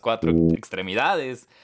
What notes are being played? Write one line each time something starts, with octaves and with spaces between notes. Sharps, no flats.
E2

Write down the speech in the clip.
cuatro extremidades,